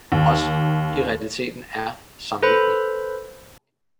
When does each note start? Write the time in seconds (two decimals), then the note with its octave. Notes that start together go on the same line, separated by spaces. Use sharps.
0.12 D#2
2.43 A4 B4 C5 B5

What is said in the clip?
også i realiteten er sammenlignelige.